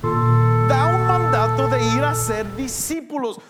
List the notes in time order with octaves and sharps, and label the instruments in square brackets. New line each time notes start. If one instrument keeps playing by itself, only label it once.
[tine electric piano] A#2 D#3 C6 [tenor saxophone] A4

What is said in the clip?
da un mandato de ir a ser discípulos.